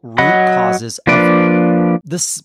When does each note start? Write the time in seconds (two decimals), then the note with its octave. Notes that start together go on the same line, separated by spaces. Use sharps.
0.18 F#3 D#5 F#5 B5
1.07 F3 A#3 D4 B4 D5